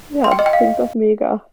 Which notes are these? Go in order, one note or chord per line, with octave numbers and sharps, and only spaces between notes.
C6
G5
D#5
G5
F5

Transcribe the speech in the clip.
Ja, das klingt doch mega.